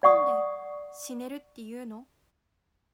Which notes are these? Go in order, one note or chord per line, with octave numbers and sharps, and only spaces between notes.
D5 F#5 C#6 D#6